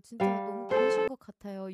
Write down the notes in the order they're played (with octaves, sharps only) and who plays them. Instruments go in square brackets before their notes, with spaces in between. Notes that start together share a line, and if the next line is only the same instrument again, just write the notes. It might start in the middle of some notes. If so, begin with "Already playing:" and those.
[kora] G3 F5
[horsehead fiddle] A4 [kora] C5